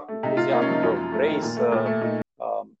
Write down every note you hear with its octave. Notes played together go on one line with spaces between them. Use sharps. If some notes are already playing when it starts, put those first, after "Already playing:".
A3
C3 D#4
C3 F4
A#3 D#4
C#4
F3 D#4
F#2 F4
F#2
A3
D#3
A#2
A3
A#2
A3
A#2 D#4